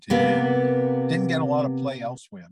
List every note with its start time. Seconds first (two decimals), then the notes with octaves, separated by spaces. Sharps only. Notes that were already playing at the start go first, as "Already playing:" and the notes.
0.10 C3 A#3 B3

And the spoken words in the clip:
TV. Didn't get a lot of play elsewhere,